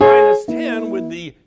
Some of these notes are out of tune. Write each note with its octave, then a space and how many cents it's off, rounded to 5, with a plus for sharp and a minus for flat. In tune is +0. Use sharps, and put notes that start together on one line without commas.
G#4 +15 C#5 -35
A#3 +45 E4 -25